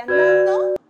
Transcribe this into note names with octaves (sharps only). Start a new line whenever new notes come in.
F#4 B4 D5 G#6